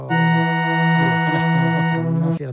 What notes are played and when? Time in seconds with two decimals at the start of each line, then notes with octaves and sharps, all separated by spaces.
0.10 E3 F#5 A#5